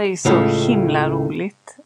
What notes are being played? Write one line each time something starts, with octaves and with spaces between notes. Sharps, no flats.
C#2 A2 C#3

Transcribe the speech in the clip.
är ju så himla roligt.